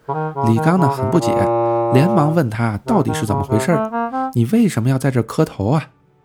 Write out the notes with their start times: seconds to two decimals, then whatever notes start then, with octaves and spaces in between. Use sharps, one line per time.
0.09 C#3
0.13 D#3
0.35 C#3
0.55 D#3
0.77 C#3
0.97 C3
1.13 C3
1.18 A#2
2.85 C3
3.06 D#3
3.27 C#3
3.48 C3
3.70 A3
3.91 A#3
4.11 C4